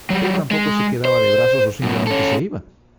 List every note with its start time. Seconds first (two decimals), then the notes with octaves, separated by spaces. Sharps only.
0.10 F#3 G3
0.51 G#3
1.05 C5
1.83 F#2 B2
2.07 C#4 A4